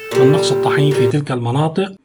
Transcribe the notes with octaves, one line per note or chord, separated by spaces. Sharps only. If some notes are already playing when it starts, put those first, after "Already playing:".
Already playing: A4
A#2 G3
A#2 G3